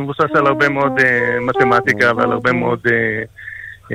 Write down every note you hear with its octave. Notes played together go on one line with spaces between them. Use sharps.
D#4
C4
B4
G4
G#2
B3
F3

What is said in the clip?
מבוסס על הרבה מאוד uh, מתמטיקה ועל הרבה מאוד uh, uh,